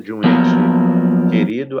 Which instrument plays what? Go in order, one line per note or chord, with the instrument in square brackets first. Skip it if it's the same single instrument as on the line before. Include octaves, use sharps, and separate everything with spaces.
[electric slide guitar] F3 F#3 A#3 B3 A#4